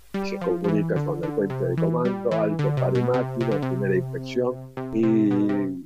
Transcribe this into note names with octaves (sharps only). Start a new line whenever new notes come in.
G3
F3
F3
E3
D3
D3
C3
E3
G3
E3
D3
C3
B2
C3
C3
D3
C3
C3
C3
B2
C3